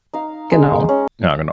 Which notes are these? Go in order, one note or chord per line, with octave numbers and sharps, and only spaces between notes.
D#4 F5
G#3
C#4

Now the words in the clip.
Genau. Ja, genau.